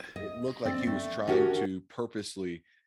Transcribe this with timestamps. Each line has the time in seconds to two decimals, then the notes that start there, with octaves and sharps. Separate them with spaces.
0.16 D#5
0.65 C4 D5
0.87 A3
1.27 C#4 D4 F#4 G4 A#4 C#5